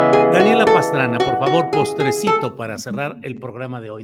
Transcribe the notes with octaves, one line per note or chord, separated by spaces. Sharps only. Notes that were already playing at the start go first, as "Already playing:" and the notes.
Already playing: C#3 E3 G#3 B3
G#4
F#4
A4
F#4
F#4
G#4
G#4
A4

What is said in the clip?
Daniela Pastrana, por favor, postrecito para cerrar el programa de hoy.